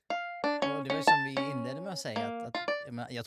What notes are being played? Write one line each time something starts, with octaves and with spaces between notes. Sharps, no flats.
F5
D4
C#4
C#4
A5
C#4
A#3
F4
D5